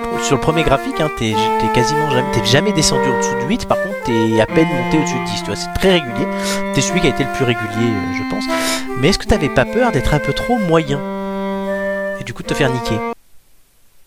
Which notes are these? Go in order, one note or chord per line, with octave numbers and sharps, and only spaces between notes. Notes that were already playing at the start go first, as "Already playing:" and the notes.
Already playing: A#3
F4
F4
E4
F4
G4
A3 A4
G3
A#4
D5
C5
A4
A#4
A#4
F3 C5
C5
C5
A#4
G4
F4
E4
F4
G3
F4
C4
E4
G4
A3 G4
C5
G3
D5
A#3 C5
A#4
C5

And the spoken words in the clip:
sur le premier graphique, hein, t'es t'es quasiment jamais, t'es jamais descendu en dessous de 8, par contre t'es à peine monté au-dessus de 10, tu vois, c'est très régulier. T'es celui qui a été le plus régulier, euh, je pense. Mais est-ce que t'avais pas peur d'être un peu trop moyen? Et du coup de te faire niquer?